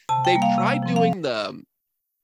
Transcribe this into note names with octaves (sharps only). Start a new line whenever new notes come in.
C3 A5
G5
G3 A#3
F5
C3
F3 C4
F5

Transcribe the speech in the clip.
They've tried doing the